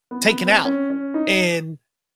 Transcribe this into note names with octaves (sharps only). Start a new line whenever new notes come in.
B3
B3
C4
C#4
C#4
D#4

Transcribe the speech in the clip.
taken out, and